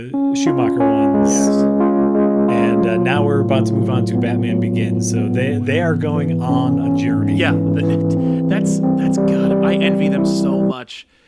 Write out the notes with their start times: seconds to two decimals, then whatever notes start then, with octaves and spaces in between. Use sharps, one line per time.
0.14 C#4
0.47 F4
0.80 C#4
1.14 G#3
1.47 G#3
1.81 F4
2.15 G#3
2.48 F4
2.81 F#3
3.16 A2
3.48 A2
3.82 F#3
4.15 B3
4.49 F#3
4.82 A2
5.16 B3
5.50 G#2
5.82 E3
6.16 E3
6.49 C#4
6.83 C#4
7.17 G#2
7.50 E3
7.83 E3
8.17 C4
8.51 G3
8.83 C4
9.17 G3
9.50 G3
9.85 G3
10.18 E4
10.52 G3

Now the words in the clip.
the schumacher ones Yes. and uh, now we're about to move on to batman begins so they they are going on a journey Yeah, th that's that's gotta. I envy them so much